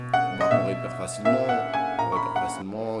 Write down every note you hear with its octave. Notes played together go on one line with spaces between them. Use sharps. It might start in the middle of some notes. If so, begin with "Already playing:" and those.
Already playing: B2
F#5
D#5
B2 E5
A#2 E5
F#5
G#5
A#2 A#5
C#6
B5
F#5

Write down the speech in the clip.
bah, qu'on repère facilement. Qu'on repère facilement.